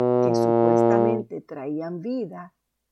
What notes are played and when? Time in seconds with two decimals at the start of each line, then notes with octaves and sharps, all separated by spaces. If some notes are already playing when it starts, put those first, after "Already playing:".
Already playing: B2
0.29 A#2